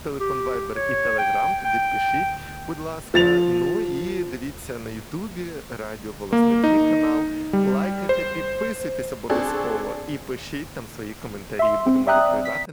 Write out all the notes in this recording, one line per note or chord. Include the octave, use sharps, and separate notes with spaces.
G4
C#5
G5
G5
F3 A6 F7
A#3
D#4
G3
C5
C4 D4 F#4 G#4 A4
E5 C6
C4
D5 E5 G5 A#5 D#6 F#6
B6